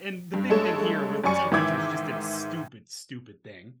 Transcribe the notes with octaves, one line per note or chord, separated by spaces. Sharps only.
G2
G2 G#3 A3 A4 C#5 E7
F#2 G3 D5 G#5 C#6 C#7
G#2 D#3 E3 E5 D6 G#6